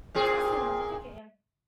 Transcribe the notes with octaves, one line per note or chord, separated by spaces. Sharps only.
A#2 C4 G#4